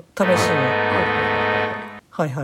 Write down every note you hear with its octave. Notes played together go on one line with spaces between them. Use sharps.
G#2 A3 B3 D#4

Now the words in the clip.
と試しに。はい、はいはいはいはい。はいはい。